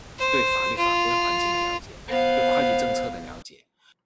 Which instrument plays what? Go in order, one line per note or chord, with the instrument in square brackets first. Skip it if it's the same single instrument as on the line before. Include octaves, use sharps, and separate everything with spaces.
[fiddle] C5
F4
[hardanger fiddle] B3 F5 [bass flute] C5